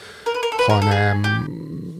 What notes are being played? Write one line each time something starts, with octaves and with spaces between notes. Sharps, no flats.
A#4
B4
A#4
A4
B4
A#4
A4
G#4
G4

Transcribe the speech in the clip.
Hanem